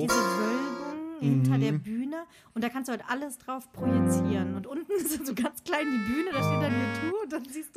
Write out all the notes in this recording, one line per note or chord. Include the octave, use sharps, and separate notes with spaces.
F3 C#4 E4 A#4 C5 F5
G2 F3 C4
A4
G#2 D#3 D6
A#3 C#4